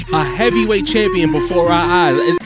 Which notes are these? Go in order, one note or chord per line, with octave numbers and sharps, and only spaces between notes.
F#4
F#4
F4
D4
D#4
F4
F#4
D#4
F4
F4
D#4
F4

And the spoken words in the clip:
a heavyweight champion before our eyes. It's,